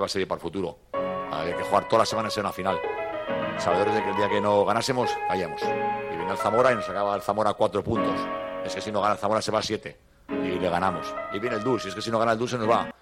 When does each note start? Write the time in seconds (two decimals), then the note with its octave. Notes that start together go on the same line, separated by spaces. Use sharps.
0.94 F#2 C#3 F#3 C#5 C#6
1.52 B4 B5
2.11 C#5 C#6
2.69 B4 B5
2.84 G#4 G#5
2.98 E4 E5
3.09 E5
3.12 D#4 D#5
3.27 G#2 E3 A#3 C#4 C#5
3.42 D#4 D#5
3.57 E4 E5
3.71 G#4 G#5
3.86 G#4 G#5
4.00 A#4 A#5
4.10 C#6
4.16 B4 B5
4.29 A#4 A#5
5.03 G#4 G#5
5.62 A#2 G#3 C#4 G#4 G#5
6.20 A#4 A#5
6.39 E5 E6
6.58 D#5 D#6
7.95 F#2 C#3 F#3 A#3 D#4 C#5 C#6
10.29 F#2 C#3 G#3 D#4
10.87 D#5 D#6
11.17 E5 E6
11.46 D#5 D#6
12.63 B2 F#3 A#3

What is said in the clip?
va a servir para el futuro. Había que jugar todas las semanas en una final. Sabedores de que el día que no ganásemos, caíamos. Y venía el Zamora y nos sacaba el Zamora cuatro puntos. Es que si no gana el Zamora se va a siete. Y le ganamos. Y viene el Dus. Y es que si no gana el Dus se nos va.